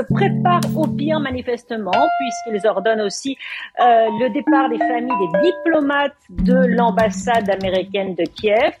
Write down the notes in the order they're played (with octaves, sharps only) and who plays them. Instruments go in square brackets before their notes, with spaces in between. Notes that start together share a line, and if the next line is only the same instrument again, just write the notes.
[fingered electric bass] C#3 F#3 A3
[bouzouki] F5
[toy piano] C#6
A#5
D#4
F5
B5
D5
[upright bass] F#3 G3